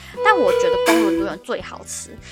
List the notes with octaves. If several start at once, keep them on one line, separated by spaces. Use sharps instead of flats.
B4
A#4
E4